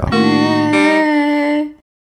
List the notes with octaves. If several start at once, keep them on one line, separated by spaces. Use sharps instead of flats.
A2 D#3 A3 A#3 E4 F#4
G3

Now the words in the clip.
呃，